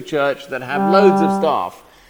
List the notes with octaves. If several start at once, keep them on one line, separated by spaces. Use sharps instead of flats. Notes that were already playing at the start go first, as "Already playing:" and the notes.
G3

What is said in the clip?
church that had loads of staff.